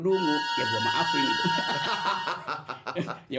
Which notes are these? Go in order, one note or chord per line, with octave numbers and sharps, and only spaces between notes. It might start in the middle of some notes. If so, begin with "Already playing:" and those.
A#5 F6 F#6 G#6 A#6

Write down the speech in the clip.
dungu, ya gue maafin itu. ya